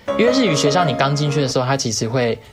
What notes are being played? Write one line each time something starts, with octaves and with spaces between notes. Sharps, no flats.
C#2 C#5
D#5
C#3 A#3 C#5
D#5
F5
C#2 D#5
C#3 A#3